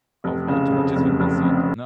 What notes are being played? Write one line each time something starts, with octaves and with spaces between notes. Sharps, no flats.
F1
C#3
F2
F1
F1
F2